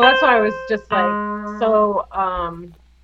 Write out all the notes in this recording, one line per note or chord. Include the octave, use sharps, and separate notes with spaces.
C5
G#3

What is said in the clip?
that's why I was just like so um,